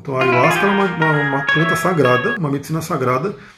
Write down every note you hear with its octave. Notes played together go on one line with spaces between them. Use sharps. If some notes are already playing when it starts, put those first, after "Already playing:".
F4
E4
F4
G#4
G4
A#4
A#4
G#4
C#5
E5
C#5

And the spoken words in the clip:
Então a ayahuasca é uma, uma, uma planta sagrada, uma medicina sagrada,